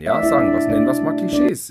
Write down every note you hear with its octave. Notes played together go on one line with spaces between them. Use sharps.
A3 E5
D5
E4 E5
B2 D4 D5
B2 D4 D5
A3
G#3 D4 D5